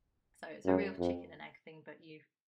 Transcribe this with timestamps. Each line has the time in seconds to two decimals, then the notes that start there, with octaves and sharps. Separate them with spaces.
0.66 F#2
0.99 F2